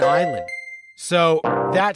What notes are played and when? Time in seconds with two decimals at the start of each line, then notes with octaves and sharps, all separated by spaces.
0.02 C5 F5 B6
0.48 C7
1.44 C2 G2 A#2